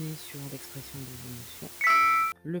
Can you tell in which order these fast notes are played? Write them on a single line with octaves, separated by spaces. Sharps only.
C#7 B6 E6 D7